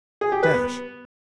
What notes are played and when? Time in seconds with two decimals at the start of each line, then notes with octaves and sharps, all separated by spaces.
0.21 G#4
0.32 G4
0.43 B4
0.53 B3